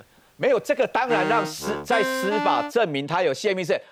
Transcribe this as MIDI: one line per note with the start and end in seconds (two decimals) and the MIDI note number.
1.10 1.48 51
1.59 1.81 38
1.92 2.30 60
2.31 2.67 62